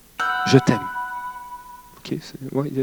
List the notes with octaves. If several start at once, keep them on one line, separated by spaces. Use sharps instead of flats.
F#5 B5 E6 G6